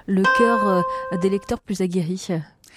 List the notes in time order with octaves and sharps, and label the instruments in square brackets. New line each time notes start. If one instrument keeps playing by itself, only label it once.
[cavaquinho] C5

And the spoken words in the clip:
cœur euh, des lecteurs plus aguerris?